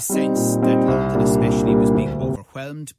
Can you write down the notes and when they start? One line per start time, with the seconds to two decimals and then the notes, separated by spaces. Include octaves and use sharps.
0.10 G3 C4 D#4
0.36 A#2
0.62 G3 C4 D#4
0.88 C2
1.15 A#2 G3 A#3 D4
1.42 C2
1.67 A#2 G3 A#3 D4
1.95 D2
2.20 C3